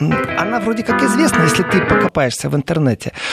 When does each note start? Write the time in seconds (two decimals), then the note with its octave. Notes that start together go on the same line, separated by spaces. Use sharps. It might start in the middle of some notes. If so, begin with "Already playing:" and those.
0.11 C4 G4 B4 C5
0.29 E4 D#5
0.89 G3 B3 F4
1.32 A#3 B3 E4 A4 A#4 A#5
1.69 A#3 D#4 G#4 A#4 B4
1.88 G#3 C4 D4